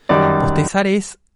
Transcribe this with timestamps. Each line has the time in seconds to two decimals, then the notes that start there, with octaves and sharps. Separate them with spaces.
0.09 F#2 D#3 G3 D5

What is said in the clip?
Bostezar es